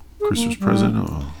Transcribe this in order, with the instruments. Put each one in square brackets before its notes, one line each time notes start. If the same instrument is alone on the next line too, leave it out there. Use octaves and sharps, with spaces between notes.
[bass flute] G#4
A#3
G3